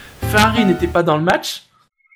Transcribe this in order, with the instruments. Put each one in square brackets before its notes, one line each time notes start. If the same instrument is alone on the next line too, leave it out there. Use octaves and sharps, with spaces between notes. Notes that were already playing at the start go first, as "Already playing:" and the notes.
[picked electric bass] D#2 A2 [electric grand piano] C4 G4
[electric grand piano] C6 F6
[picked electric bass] B3 [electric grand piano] A4 D#5 F#5
[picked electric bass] D#1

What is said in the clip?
Ferrari n'était pas dans le match.